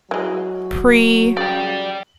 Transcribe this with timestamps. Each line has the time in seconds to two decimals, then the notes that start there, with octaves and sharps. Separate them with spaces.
0.11 E3 F#3 G#3
1.37 C#3 D5 G5